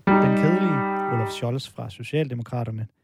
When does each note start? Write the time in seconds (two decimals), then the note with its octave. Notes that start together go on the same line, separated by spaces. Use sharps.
0.07 G3 D#4